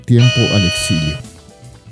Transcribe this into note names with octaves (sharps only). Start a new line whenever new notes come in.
D#5 F#6